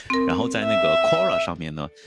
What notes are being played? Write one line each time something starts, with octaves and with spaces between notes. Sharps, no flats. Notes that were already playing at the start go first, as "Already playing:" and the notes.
C4 A#4
E5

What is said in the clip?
然后在那个 Quora 上面呢，